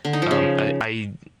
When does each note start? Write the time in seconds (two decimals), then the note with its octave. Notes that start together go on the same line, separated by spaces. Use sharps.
0.05 D3
0.13 D#4
0.22 F3
0.31 C#3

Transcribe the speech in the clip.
um, I, I